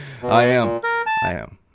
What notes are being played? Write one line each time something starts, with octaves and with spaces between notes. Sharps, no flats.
B2
A#2
A#4
A5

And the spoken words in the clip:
I am, I am.